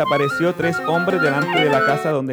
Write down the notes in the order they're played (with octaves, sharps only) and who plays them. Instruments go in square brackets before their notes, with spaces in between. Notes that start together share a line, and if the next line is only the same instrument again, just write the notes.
[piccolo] C6
C#6
D#6
[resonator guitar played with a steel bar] C4 [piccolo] F6
[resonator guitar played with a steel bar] F3
[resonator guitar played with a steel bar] F#4 [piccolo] F#6
[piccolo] F6
[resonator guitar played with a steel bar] C4
[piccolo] D#6
[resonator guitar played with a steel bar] F4 [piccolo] F6
[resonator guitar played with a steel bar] C4
[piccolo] F6
[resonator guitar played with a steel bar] A#3 [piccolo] F#6
[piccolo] F6
[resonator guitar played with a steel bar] F3
[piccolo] A#5
F5
[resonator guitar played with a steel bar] C4 [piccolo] F#5
[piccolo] A5
[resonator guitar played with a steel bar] A3
[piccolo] F#6
[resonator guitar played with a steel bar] F#4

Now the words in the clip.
apareció tres hombres delante de la casa donde